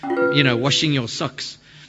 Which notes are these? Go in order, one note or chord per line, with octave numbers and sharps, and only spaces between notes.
C#4
F4
B4